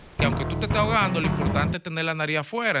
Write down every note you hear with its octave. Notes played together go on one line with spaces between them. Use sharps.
F#1 A2 E3 A#3
D#1
G#1 D2 G2
C3 D#3 F#3
G1 D2 F#3
E2 G#2 E3 G3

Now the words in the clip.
que aunque tú te estés ahogando, lo importante es tener la nariz afuera.